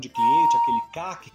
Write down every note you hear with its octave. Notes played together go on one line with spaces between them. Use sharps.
A#5